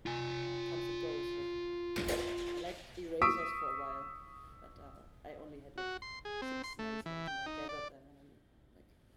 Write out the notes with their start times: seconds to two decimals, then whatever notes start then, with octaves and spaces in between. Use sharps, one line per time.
0.06 F4 G#5
3.22 C#6 D#6 E6 B6 D7
5.78 F#4
6.02 C6
6.25 G#4
6.42 C4
6.64 C6
6.79 A3
7.06 E3
7.28 G5
7.46 D#4
7.69 D5